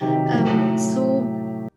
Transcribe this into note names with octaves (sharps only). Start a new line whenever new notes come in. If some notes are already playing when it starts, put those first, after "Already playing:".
Already playing: C3 D#3 F#3 G4
A2 F#3